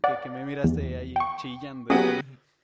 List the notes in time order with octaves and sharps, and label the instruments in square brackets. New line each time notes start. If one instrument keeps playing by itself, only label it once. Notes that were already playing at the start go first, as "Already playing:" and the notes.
[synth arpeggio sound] D5 F#5
E2
G5 C#6
[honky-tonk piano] F#3 B3 G4 [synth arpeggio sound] C#4 G#4